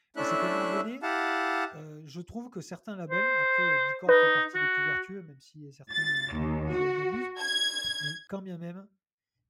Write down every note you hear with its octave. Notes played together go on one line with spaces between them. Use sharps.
A3 C#4 D4 E4 E5 F#6
E4 G4 F5 F#5 A5
C5
D#4 B4
F#4
A6
D#2
F#4
G#6